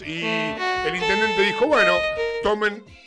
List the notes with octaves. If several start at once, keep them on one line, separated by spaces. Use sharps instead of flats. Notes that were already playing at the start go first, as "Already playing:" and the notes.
A3
F#4
A4
D#5
A#4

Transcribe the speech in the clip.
Y el intendente dijo, bueno, tomen